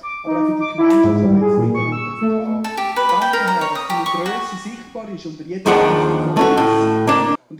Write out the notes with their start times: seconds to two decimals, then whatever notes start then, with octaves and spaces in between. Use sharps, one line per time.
0.03 D6
0.27 D#4
0.60 D6
0.78 E4
1.04 G#2
1.25 G3
1.41 G#4
1.58 A#2
1.75 C#6
1.92 E6
2.21 A3
2.64 A4
2.77 G4
2.96 B4
3.09 B5
3.22 G5
3.33 A#4
3.48 A#5
3.61 C#5
3.75 D#6
3.90 G4
4.06 C#6
4.26 F#4
5.66 D#2 D#3 F3 D4 G#4 F#5
6.37 A3 C#4 F#4
6.57 A2
7.07 A#3 D4